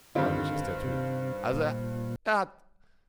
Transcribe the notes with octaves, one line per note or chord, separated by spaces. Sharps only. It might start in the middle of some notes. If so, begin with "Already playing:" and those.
G2 D3 D#3 G3 C4 F4
C3
A#2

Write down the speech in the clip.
glaube ich, ist der Tweet. Also er, er hat,